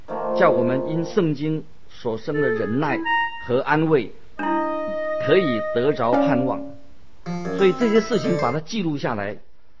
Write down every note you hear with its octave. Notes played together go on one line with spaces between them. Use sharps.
D#3 F3 A3 A#3
A4
G#4
E4
A#5
D4 E4 D#5
C#4 D5 F5
F3
F#2
C4
E4
E5
D#4
D3
C5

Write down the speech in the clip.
叫我们因圣经所生的忍耐和安慰，可以得着盼望。所以这些事情把它记录下来，